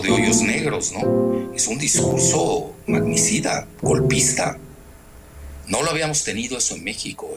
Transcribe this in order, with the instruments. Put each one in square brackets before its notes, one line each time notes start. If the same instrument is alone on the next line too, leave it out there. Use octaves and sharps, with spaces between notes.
[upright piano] B1 A#2 F#3 A3
A#2 G3 C4
F2 C3 E3
B1 A2 E3 G#3
E1 D2 C3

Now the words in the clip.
de Hoyos Negros, ¿no? Es un discurso magnicida, golpista. No lo habíamos tenido eso en México,